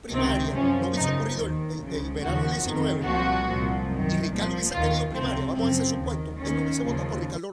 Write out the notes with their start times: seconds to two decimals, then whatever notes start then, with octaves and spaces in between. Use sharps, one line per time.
0.12 C#2 C3 D#3 C4
0.54 F#2 F3 C#4
0.96 F#2 C#3 F3 D#4
1.38 D#2 D#3
1.80 C#2 C#3 F3
2.21 D#2 C#3 F3 F#4
2.64 F2 D#3
3.05 C2 A#2 F3 F#4
3.46 C2 A#2 F3
3.88 F#2 D#3
4.30 C2 A#2 F3
4.72 D#2 D#3 F4
5.14 C#2 C3 F3 C4
5.56 F#2 C#3 F3 C4
5.97 D#2 D#3
6.39 D#2 D#3 C#4
6.81 D#2 C#3 F3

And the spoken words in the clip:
primaria, no hubiese ocurrido el, el- el verano del 19, y Ricardo hubiese tenido primaria, vamos a ese supuesto, él no hubiese votado por Ricardo